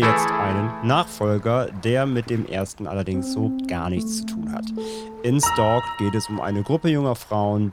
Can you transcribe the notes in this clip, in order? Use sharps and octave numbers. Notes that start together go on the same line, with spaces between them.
E3 A3 E4 G#4 A4
C4
A3
A4
A#5 E6